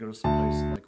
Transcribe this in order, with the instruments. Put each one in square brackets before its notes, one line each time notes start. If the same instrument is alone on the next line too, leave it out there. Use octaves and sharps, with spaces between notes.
[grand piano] D2 A5